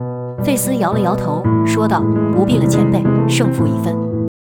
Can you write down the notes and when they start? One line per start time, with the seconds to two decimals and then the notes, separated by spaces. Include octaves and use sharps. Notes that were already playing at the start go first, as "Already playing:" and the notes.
Already playing: B2
0.38 B2 G3
0.63 G3
0.92 B2
1.44 A2 E3
1.97 A2 E3 G#3
2.15 G#3
2.33 G3
2.51 C3 E3 G#3
2.64 G3
2.73 G#3
2.78 G3
2.90 G3
3.04 C3 E3 G#3
3.17 A3
3.44 C4
3.57 A2 E3 C4
3.85 B3
4.11 A2 E3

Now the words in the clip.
费斯摇了摇头，说道：“不必了，前辈，胜负已分。”